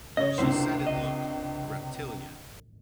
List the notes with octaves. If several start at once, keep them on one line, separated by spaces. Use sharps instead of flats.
C#3 C#5 D#5
C#2 C3 A#3 D4 E4 C5
D#5